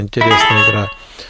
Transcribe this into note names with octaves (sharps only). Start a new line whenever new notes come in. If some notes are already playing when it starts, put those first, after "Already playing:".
E4
G#4
A4
C#5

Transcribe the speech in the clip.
интересная игра.